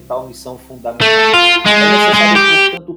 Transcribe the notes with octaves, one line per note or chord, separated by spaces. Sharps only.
A3
F4
G#3
G#3
G4